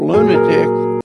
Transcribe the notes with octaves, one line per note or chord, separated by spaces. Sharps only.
A#2 F#3 G#4
A#4